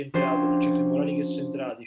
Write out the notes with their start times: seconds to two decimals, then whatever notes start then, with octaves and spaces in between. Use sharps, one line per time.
0.14 F3 C#4 D4 F#4 G4 C5